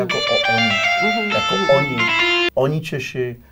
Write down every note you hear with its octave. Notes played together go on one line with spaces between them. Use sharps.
D5
D5
G5
F5
E5
F5
A4
F4
E4
F4